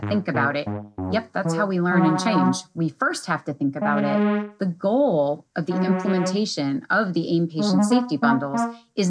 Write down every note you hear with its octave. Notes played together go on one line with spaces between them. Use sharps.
G#2
A#2
G#2
F#2
E3
F#3
G#3
F#3
G#3
F#3
G#3
B3
A#3
A#3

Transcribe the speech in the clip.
think about it. Yep, that's how we learn and change. We first have to think about it the goal of the implementation of the AIM patient safety bundles is